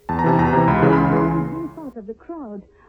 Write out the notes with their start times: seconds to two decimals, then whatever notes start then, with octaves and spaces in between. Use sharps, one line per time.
0.09 E2 A5
0.19 A#5
0.24 C3 E3 A5
0.39 E2 A#5
0.53 C3 E3
0.68 C#2 B5
0.82 C#3 E3
0.93 B5
0.97 C#2 C6
1.13 C#3 E3 C6